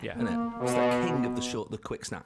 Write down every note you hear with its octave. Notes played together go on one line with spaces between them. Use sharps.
A#3
B2
B2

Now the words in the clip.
Yeah. Isn't it? It's the king of the short, the quick snack.